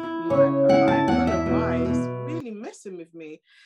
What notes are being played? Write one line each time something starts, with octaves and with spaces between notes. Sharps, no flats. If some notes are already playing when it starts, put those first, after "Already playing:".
Already playing: E4
C#3 C#5
E4 F#5
A5
E2 F#5
E5
B2
B2